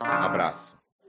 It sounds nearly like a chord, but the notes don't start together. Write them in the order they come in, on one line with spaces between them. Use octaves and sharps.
A#2 D4 C#3 F3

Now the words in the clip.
Abraço.